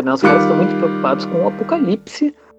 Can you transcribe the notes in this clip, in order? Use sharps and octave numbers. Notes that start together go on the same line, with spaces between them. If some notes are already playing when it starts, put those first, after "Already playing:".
D#3 G3 F4 D6 F#6 C#7